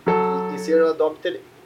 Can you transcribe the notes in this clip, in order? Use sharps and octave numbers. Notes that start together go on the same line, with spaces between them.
F#3 A4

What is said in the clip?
E esse early adopter,